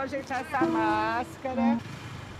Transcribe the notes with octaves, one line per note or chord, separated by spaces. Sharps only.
E4
A#3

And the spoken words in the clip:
ajeitar essa máscara.